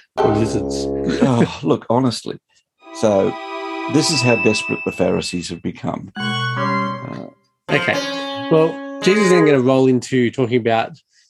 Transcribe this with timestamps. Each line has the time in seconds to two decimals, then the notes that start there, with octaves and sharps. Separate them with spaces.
0.18 C#2 G#3 G4 A4
2.84 E4 G4 D#6
4.13 E7
6.16 B2 G#3 C#6 F#6
6.57 G3 C#4 C#5 C6
7.69 F3
7.93 C#4
9.02 G#3